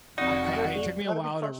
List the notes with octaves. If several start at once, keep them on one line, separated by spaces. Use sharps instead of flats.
F1 C4 D#4 F#4 D5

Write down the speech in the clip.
I, Connor I, it took me a while to it.